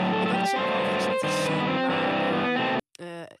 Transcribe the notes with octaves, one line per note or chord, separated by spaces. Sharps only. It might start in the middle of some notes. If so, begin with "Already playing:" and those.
Already playing: A2 F#3 A3
A4
A4
G4
G2 F#3 A3 C5
G2 D#3 C5
B4
B3
C4
G2 E3 G3 C4
C4
B3
B2 A3 C4